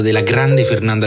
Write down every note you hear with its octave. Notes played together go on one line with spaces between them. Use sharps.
A#4
A#4
C5